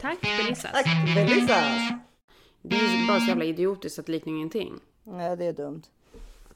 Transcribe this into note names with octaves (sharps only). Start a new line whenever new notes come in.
G#3
E3
E3
B3
A#3
A#3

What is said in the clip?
Tack Belissas. Tack Belissas. Det är ju bara så jävla idiotiskt att liknar ingenting. Nej, det är dumt